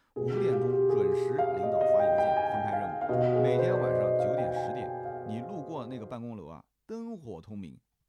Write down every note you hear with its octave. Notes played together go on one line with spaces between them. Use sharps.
B2 G#4
G4
F4
G4
G#4
F5
D#5
D#5
G5
G5
G#5
G5
F5
F5
B2 D#5
G#4
B4
C5
D5
D#5
D#5
F5
G5
G5
G#5
G5
F5